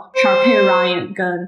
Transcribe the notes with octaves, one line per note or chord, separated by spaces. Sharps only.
C5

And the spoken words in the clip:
Sharpay Ryan 跟